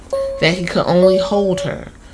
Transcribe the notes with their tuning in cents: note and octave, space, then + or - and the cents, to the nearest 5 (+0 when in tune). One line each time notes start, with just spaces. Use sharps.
C#5 -35
C#5 +40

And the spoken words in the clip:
that he could only hold her